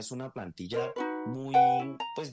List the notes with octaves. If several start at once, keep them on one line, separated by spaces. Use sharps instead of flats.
A#4 C5 C#5
D#4 F#4 B4
B4 F#5 G5
C#4 E4
A#5